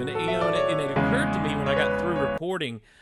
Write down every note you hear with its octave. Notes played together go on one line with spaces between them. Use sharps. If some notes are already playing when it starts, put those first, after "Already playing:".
Already playing: A2 F#3 B3 F#4
A4
E5
D5
C#5
E2 C#3 G#3
C#5
B4
C#5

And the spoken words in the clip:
And you know, and it, and it occurred to me when I got through recording